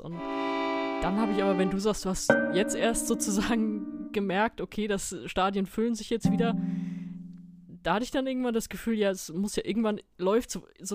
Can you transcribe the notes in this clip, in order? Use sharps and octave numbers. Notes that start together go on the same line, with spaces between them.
C#4 E4 G4
D4 G4
A#3 D4 D#4 C#5
F3 G3 C4